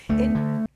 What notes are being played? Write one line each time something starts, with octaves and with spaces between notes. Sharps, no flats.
D2 A3
D3